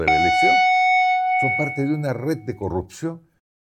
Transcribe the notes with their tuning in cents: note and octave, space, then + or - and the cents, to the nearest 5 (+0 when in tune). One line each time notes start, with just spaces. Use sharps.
F#5 +0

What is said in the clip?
de la elección son parte de una red de corrupción